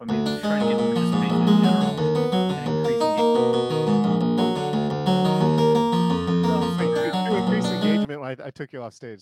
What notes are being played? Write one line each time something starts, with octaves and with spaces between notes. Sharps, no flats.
D2
D4
G#3
A#2
A#2
F3
G#2
A#1
G#3
F#3
D3
D#2
B3
F#3
D3
D#2
A#3
D#4
A#3
B2
B2
D#3
G#2
A#1
A#1
F#3
D3
D2
D2
F#3
D#3
D#2
A#3
A#3
F3
F2
F2
A#3
F3
A#2
D4
F#3
A#2
B1
D4
G#3